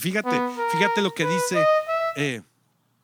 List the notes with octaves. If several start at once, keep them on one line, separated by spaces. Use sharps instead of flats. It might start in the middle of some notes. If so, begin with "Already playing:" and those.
B3
A#4
B4
D#5
E5